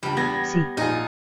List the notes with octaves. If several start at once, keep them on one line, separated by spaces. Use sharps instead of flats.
C#2 G2 G3 B5
E2 B3 G#6 A#6
A#1 D#4 F4 G#5